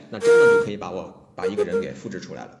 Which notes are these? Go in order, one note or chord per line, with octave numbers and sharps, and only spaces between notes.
A#4
A#4
G#4
A#4